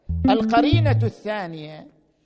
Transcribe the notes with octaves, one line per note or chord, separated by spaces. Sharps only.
E2
C4
A3
D4
A2
A2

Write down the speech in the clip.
القرينة الثانية